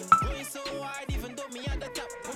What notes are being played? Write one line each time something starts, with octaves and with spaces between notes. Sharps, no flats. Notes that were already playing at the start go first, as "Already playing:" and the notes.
E6